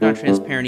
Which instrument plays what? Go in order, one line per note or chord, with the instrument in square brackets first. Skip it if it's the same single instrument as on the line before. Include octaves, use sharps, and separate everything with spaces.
[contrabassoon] A2
G2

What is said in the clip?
non-transparent